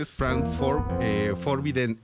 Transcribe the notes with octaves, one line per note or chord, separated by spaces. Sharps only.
F2
E2 A#3
B3
F#2
F2 C4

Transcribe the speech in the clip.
es France for, eh, Forbidden